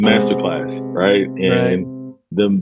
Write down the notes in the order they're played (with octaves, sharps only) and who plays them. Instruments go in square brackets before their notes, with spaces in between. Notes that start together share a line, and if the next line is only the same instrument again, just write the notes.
[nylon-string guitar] C3 G#3 B3